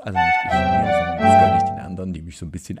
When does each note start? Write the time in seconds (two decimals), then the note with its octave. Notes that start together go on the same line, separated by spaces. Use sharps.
0.15 F#5 A5
0.50 E2 C3 F#3 E5 G5
0.84 D5 F#5
1.19 G2 F#3 A3 E5 G5